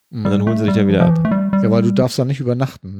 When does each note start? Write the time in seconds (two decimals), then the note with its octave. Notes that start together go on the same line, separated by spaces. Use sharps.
0.25 G3
0.47 A3
0.68 G3
0.89 F3
1.01 F3
1.10 E3
1.25 A3
1.31 G3
1.53 G3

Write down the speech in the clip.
Mhm. Und dann holen sie dich da wieder ab. Ja, weil du darfst da nicht übernachten.